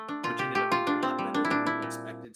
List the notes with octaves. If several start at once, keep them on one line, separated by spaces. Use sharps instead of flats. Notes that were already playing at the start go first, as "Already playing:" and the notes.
Already playing: A3
D4
A#2 F4
G4
A3 G4
F4
A#2 D4
C4
G3
D4
E4
A#2 D4
E4
A#2